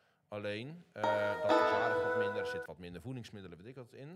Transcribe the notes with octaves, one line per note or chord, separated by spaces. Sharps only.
A#4 D#5
B3 E4 A4 B4